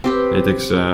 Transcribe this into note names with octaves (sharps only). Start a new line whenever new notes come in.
C4 G4 B4